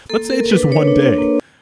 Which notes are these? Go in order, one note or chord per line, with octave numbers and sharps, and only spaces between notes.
A#3 A4
A#3 A#4
A#3
B4
D4
D4 C#5
D4
A#3
A#3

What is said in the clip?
Let's say it's just one day.